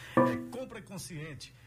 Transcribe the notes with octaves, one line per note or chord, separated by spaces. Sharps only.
B3 E4 C5 C#6 D6 A6